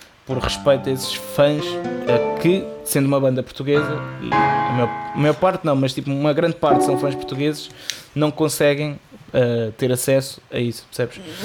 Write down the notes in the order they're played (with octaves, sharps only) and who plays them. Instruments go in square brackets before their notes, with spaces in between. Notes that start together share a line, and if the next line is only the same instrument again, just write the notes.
[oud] G2
C4
F3 F4
B3
D2 A4 D5
[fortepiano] C2 F6
[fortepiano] E2 A2 C#3 [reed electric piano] G#5 C6
[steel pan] D4 F#4